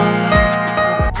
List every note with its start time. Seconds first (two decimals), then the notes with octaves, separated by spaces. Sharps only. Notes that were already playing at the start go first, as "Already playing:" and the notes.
Already playing: A#2 F3 G#3 F5
0.32 D#5
0.77 D#5